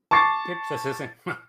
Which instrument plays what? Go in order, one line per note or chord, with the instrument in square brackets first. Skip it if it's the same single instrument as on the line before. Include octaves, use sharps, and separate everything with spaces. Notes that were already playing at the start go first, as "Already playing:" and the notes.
[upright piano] A5 C#6 D6 A6 C7